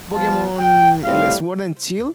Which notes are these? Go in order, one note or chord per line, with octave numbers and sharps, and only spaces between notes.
F3 B3 F4 A5
G5
A2 G3 C4 F5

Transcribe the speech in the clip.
Pokémon, el Sword and Shield,